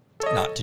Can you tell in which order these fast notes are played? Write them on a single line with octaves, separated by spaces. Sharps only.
A4 C#5 D#5